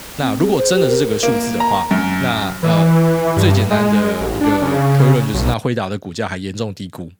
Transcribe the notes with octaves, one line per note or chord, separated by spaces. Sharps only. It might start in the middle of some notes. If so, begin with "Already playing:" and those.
C4
G#4
C5
G4
A#4
A#3
A#5
F#2
E3
G2
G#3
A1
D4
C#3
B1